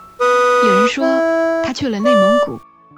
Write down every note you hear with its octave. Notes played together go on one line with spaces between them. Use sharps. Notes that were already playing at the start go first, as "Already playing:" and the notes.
B4 D#6
E4
D5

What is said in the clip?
有人说他去了内蒙古，